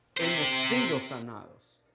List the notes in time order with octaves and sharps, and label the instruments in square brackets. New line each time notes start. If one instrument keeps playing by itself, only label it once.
[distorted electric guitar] C3 C5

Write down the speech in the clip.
hemos sido sanados.